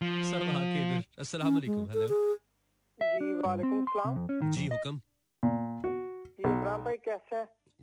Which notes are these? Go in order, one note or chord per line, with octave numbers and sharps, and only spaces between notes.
F3
C#4
G#3
A4
G#4
E5
D4
G2
C4
C6
C3
F2
C#4
D#3
F2
D#5
A#2
F#4
B1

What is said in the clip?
सब आके इधर। अस्सलाम वालेकुम। हेलो। जी वालेकुम सलाम। जी हुक्म। जी इमरान भाई कैसे हैं?